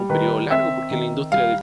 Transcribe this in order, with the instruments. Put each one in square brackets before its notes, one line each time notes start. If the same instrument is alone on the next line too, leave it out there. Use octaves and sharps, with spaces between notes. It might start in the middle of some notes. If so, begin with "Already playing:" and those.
Already playing: [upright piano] G3
[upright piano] D#3 [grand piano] B4
[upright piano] C4 [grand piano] E5
[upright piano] D#3
[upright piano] G3 [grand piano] F5